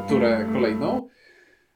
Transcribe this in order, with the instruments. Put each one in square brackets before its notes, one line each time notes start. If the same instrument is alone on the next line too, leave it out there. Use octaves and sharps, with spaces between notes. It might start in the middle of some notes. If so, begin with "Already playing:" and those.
Already playing: [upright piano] G2 F5
A3
A3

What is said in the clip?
turę kolejną.